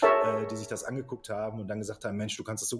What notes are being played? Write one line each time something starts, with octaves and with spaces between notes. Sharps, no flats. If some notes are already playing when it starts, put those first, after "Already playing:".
G#4 A#4 C#5 E5 A5